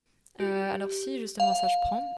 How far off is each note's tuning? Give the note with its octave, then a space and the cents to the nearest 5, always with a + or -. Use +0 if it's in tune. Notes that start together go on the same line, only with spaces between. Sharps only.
G4 -10
F5 +20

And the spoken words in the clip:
Alors si, justement, ça je prends.